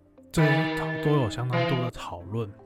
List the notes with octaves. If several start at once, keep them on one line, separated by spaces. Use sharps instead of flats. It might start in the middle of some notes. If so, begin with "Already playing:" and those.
D#3
E3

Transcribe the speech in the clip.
这些讨都有相当多的讨论。